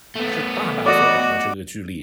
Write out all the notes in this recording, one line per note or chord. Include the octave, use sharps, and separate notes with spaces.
A3 B3
F#4 D5 D#5